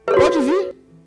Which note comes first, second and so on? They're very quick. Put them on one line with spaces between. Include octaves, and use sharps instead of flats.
B4 A4 C#5 F#4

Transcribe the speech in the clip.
Pode vir.